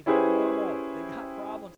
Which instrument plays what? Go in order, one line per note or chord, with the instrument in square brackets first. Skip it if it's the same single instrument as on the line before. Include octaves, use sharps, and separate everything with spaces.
[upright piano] C#4 E4 G4 G#4 B4 C5